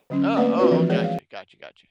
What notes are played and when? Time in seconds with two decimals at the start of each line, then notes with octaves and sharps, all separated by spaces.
0.10 D3 F#3 C#4
0.36 A3 A#3 C4 B4 D5 F#5
0.59 C4 D4 F4 F#4 B4 D5
0.71 E3 F3 C4 D4
0.90 G#3 G#4 C#5 D5
1.04 F5